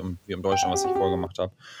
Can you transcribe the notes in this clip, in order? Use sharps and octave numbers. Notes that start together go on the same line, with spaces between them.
G5
F#5
G4
F#4
G4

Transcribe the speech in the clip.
um, wie um Deutschland, was ich vorher gemacht habe.